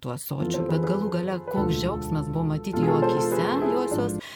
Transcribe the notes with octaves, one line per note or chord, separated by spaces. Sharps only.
F2 E3 B3 F4 A4
A4 C5
G#4 B4
G#4 B4
B4
E1 D2 D3 F4 A4
E1 E2 B2 A3 D4 F4 A4
G#4
F4 A4
A4 C5
F4 A4
G#4 B4
E4 G#4
A1 G#2 F3 D4 F4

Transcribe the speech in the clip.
tų asočių, bet galų gale koks džiaugsmas buvo matyti jo akise josios,